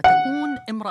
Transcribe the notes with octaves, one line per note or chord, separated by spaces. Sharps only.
F#5